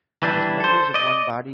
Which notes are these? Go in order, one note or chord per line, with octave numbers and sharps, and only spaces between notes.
E3 G3 D4 E4
A4 C5
D5 D#5